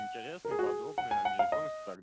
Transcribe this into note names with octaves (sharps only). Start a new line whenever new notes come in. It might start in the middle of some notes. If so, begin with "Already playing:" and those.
Already playing: F#5
A#4
G#4
F#4
G#4
F#5
G#5
F#5
F5
D#5